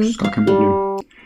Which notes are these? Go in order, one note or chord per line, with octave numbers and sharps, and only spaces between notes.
F5
G3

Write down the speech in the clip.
Das ist gar kein Problem.